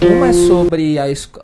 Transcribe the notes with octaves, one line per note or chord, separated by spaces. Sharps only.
F3